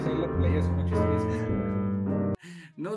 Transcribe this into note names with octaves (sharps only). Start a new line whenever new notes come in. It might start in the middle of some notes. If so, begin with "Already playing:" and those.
Already playing: D2 C3 D#3 A3 C4
F2
A2 A3 D#4
G2
C3 D#3 A#3 D4